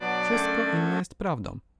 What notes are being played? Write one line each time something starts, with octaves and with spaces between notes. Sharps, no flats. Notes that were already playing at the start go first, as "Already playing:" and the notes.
Already playing: B2 F#3 B3 D4 D5
F#2 D3 A3 C#4